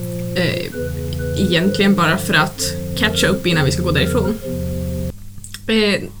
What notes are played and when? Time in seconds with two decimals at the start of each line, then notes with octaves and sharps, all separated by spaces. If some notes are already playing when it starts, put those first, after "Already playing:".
Already playing: A#2 F3
0.73 E2 C#3 E3 B4
1.20 B4
1.65 G2 D3 F3
2.58 F2 D3 F3
3.05 A#4
3.50 E2 C#3 F3
3.97 A#4
4.43 E2 C3 F3